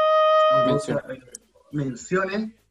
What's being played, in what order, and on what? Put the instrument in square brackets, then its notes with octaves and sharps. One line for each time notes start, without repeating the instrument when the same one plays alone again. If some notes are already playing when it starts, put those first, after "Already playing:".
Already playing: [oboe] D#5